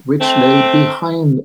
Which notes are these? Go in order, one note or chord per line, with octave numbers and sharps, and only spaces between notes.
A3 C4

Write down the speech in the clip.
which lay behind